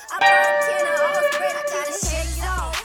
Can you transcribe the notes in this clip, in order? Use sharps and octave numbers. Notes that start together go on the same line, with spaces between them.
D5 G5 A#5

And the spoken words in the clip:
I bought a can of all spray, I gotta shake it off.